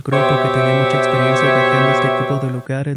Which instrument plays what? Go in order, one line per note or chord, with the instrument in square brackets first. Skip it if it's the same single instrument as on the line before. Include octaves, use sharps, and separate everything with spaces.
[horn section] B2 G4 C5 C#5 E5